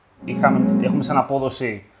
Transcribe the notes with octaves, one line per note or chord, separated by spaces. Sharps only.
B2 F#3 G#3 A#3 C4 C#4